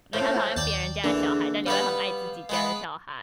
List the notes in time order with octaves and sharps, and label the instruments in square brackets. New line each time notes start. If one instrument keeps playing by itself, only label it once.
[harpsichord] A2 F3
[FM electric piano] D#2 [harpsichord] D5 G5 A5
[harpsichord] D3 E3 [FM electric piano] A#3 D4 G#4
[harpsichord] G3 B3 B4 [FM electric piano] F5
[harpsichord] G#3 B3 B4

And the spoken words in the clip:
你很讨厌别人家的小孩，但你会很爱自己家的小孩。